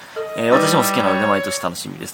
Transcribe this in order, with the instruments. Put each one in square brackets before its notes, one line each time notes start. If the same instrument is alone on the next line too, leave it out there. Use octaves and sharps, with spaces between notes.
[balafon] A4 [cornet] D#5
[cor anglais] G3 [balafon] D#4 E4 B4 [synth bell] D6 E6 A6
[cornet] C#5 [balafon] D5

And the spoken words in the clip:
えー私も好きなので毎年楽しみです。